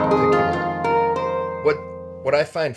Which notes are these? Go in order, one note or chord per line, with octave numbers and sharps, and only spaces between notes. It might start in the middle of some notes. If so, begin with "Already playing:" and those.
Already playing: F2 D#3 G#3 C4
G#4
F4
F4
A#4
C5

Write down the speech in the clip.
particular what what I find